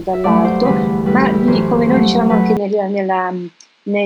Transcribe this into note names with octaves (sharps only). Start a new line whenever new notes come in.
E5
G2 F#3 A3 D5
C5
E2 D3 G3 B4
A2 G3 B4
G4
E4
F#2 E3 A3 C5
G2 F#3 A3
F#3 A3 B4